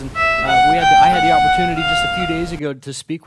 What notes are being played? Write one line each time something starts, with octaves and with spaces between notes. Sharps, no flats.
E5
F#5
G5
F#5
F5